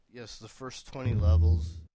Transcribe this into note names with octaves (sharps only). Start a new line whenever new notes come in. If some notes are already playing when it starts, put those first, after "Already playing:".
A2
G#2
E2